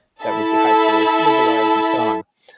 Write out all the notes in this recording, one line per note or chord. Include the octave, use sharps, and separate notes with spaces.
E4 A4 E5 A5